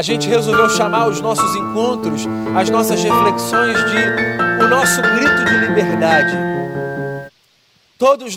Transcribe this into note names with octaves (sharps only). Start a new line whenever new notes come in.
D3
D3
A3 D6 F6
F3
D3
D3
A2 C#6 E6
A2
A3
A2
A2
A2
A3
F3
A#2 A#5 D6
A#2
A#2 E6 G6
A3 F6 A6
A#2 G6 A#6
A#2 A6 C#7
F3 E6 G6
F3 E6 G6
F3 F6 A6
A3 F6 A6
F3 F6 A6
A2 G6 A#6
F3
A2
F3 G6 A#6
F3
C#3
C#3
C#3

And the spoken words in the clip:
gente resolveu chamar os nossos encontros, as nossas reflexões de o nosso grito de liberdade. Todos